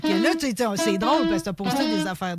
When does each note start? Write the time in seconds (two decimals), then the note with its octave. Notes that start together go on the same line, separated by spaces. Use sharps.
0.04 D#4
0.11 E4
0.79 E4
1.03 D#4
1.13 E4
1.66 B3
1.73 C#4
1.80 D#4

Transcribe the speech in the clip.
que là, tu sais, c'est drôle parce que t'as posté des affaires